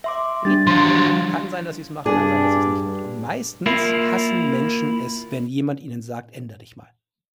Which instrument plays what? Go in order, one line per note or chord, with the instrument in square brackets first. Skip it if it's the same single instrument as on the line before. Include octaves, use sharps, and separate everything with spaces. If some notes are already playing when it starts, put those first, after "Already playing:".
[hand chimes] E5 C6 D6
[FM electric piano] G3 G4 [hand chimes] D4 A6
[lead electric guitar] F3 F#3 [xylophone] C6
[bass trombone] G2 [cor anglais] D4 [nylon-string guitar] G#4
[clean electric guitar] A#3 E4 F4